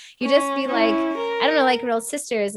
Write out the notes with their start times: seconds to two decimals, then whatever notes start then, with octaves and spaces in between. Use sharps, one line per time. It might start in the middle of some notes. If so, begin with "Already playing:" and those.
0.23 C#4
0.67 C#4 E4
1.17 A#4